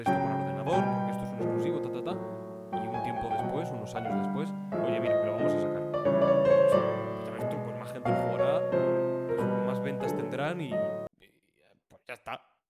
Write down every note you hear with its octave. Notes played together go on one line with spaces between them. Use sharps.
C#3 F#3 G5
G#5
B2 G3 G5
A#2 F3 G#3
A2 F#3
A2 F#3 G5
G#5
G5
G5
B2 F#3 F#5
F#5
D3 G3 F5
A2 F3 G#3 E5
D#5
D3 F3 G#3 D#5
D5
C#3 E3 G3 C#5
D5
C#5
C5
C#5
A2 F#3 D5
B2 G#3
B2 F#3 F5
C#5
C3 F3 G#3 C5
A#4
B2 G3 B4
G#4
D3 F#3 A4
A2 F#3 D#5